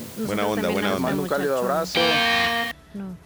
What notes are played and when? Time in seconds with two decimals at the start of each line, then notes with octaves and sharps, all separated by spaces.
1.96 A#3 F4 G5
2.25 A#6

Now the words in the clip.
Nosotros Buena onda, buena Les onda. mando un cálido abrazo. No.